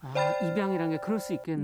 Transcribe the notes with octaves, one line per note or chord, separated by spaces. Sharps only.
C5 D5 G5 B5 F6 A6